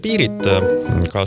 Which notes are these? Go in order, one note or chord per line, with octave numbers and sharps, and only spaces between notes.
G#3
D#3 B4
A#4
B3 B4
D#3
B3 B4